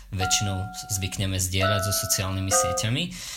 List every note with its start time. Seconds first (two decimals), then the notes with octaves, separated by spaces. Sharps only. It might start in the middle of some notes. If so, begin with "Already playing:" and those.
0.21 F#5 F6
1.60 E5 F5 E6 F#6
2.51 C5 F5 F#5 D#6 G6